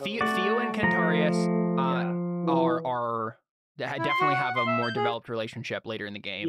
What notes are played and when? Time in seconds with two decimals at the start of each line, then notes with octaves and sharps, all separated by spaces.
0.21 A3 F#4 D5
0.83 F3 A#5
2.44 E3
3.97 E4
4.09 C6
4.20 F#4
4.32 F#5
4.56 C6
4.67 E5
4.82 G6
4.96 G#4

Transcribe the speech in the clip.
Theo, Theo and Cantarius uh, yeah. are are definitely have a more developed relationship later in the game.